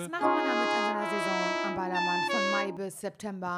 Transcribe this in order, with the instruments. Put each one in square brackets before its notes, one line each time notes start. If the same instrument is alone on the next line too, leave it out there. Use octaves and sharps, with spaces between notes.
[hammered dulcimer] C#4 D#4 F4 [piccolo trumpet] G#4
[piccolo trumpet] E4
A5
C#5